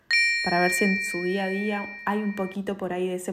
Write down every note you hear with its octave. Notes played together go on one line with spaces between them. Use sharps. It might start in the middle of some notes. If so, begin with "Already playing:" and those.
A#6 D7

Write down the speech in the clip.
para ver si en su día a día hay un poquito por ahí de ese